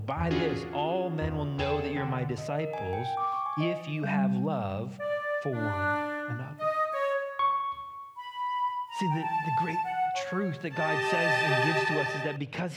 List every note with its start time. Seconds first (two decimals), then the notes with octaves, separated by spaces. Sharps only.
0.17 E2 E3
0.30 C#4 D4 F4 F#4 G#4
1.22 E2
1.58 E2 G#4 A4 G5 E7
1.96 D3
2.38 D#5
2.60 A#4
2.73 G#5
2.93 G5
3.17 D6
3.33 C#6
3.46 G#5
3.61 D#5
4.04 G3
5.00 D5
5.52 D4
6.59 D#5
6.92 C#5
7.39 C#6
8.16 B5
8.87 A#5
9.10 G5
9.21 A5
9.83 F#5
10.13 C#5
10.75 G4 D#5 A5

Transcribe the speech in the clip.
By this, all men will know that you're my disciples if you have love for one another. See, the, the great truth that God says and gives to us is that because